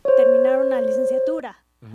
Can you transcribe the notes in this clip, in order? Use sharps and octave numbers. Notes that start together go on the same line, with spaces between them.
C5 C#5